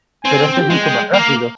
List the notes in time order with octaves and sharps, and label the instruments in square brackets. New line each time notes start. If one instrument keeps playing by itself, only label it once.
[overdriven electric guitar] C4 [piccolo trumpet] G#5
[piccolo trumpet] G5
[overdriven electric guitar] G#3
[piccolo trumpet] G5
[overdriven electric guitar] A#3 [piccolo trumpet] F5